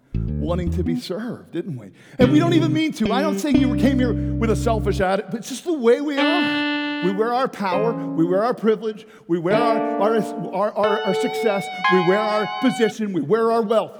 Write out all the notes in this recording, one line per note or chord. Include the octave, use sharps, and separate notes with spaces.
A1
D2
D#2
E2
B3
C3 D#3 G3
G3
C2 D4
D4
E3 F#3 C#4 C5 D#5
A3 A#3 D4
A4 F#5
G#5 C6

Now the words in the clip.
wanting to be served, didn't we? And we don't even mean to. I'm not saying you came here with a selfish attitude, but it's just the way we are. We wear our power, we wear our privilege, we wear our, our, our, our, our success, we wear our position, we wear our wealth.